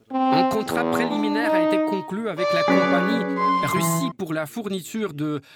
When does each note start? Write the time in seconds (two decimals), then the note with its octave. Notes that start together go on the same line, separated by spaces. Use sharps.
0.11 C4
0.66 E2
1.08 D4
1.43 D#4
2.38 D5
2.68 F#3 C#4 G#4 B4 C#5
3.38 C6
3.76 E3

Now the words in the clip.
un contrat préliminaire a été conclu avec la compagnie Russie pour la fourniture de